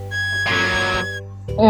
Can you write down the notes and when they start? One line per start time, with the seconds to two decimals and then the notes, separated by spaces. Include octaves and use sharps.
0.13 G#6
0.47 A#2 F#3